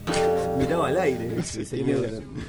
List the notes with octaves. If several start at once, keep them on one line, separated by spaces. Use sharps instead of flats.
F2 G3